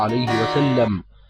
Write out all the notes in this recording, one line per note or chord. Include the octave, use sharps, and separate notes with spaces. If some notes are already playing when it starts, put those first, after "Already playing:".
Already playing: C#3
D#4
A#2 D#3 F#4